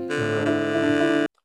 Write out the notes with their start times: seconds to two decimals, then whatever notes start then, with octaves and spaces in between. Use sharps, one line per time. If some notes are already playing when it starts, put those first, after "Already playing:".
Already playing: C4 F4
0.10 D3
0.38 D4
0.45 D3 E4
0.74 E4
0.83 D4
1.00 E4
1.09 D4